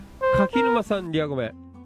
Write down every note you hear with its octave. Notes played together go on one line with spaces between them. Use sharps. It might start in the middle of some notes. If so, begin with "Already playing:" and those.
C5
A#4